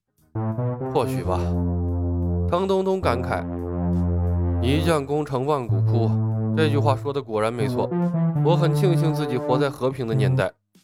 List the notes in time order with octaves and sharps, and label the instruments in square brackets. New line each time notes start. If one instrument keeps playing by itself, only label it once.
[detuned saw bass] A2
B2
C3
C3
F2
F2
A2
C3
B2
F3
E3
D3
C3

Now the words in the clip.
或许吧。程东东感慨：“一将功成万骨枯。”这句话说的果然没错。我很庆幸自己活在和平的年代。